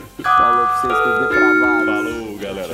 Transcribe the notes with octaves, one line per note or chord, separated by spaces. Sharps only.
F#5 D6 D#6 F#6 G#6
A4 B4 F#5 D#6 F6
D#4 F#4 F6 A6 C#7